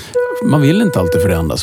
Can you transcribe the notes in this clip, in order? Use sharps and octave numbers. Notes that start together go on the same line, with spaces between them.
B4